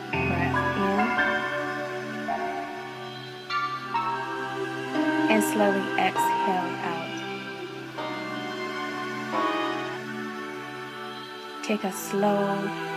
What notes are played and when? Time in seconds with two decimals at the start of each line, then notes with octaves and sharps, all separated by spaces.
0.13 F1 G4 A5 C#7 D#7
0.53 D5 B5 D6 G#6
0.98 F#5 B5 F6 C7 E7
1.16 D5 C6 G6 A6 C#7
2.28 F5 G5 A#5
3.50 D6 F6 A6 B6 C#7
3.94 A#5 C#6 E6
4.95 D#4
6.16 A#5
7.98 A#3 D#4 C6
9.33 D#4 E4 G#4 D#5 C#6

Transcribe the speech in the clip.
breath in and slowly exhale out. Take a slow,